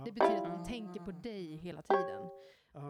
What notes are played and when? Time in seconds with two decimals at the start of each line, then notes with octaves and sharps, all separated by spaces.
0.20 G3 E4 F4
1.90 G4 C#5